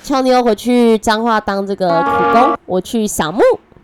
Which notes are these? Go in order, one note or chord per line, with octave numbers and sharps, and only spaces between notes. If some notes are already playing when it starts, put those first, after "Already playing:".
C#4
A#3
C#4
E5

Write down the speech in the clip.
俏妞回去彰化当这个苦工，我去扫墓。